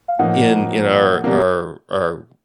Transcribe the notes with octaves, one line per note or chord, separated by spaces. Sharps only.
F5
A2 F3 A#3 D#4 F#5
B2 G3 A#3